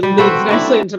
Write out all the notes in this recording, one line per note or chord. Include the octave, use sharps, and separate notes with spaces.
G3
C4 F#4 A4 B4
A3 D4 E4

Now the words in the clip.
leads nicely into